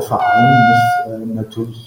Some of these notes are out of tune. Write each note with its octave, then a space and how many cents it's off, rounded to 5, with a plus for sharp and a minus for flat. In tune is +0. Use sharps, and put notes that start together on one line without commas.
F5 +40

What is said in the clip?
Verein muss äh, natürlich